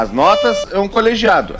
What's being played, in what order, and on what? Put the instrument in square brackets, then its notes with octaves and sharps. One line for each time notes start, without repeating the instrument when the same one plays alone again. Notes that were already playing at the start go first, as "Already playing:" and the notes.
[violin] D5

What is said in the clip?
As notas é um colegiado.